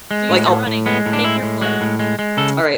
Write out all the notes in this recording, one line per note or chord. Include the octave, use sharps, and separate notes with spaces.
G#3
A2
A2
A2
G#3 B3
A2
D4
G#3 E4
A2
G#3 F#4
A2
G#3
G#3
C#3 A4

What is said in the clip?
So you Like, start I'll- running. Make your flight. All right.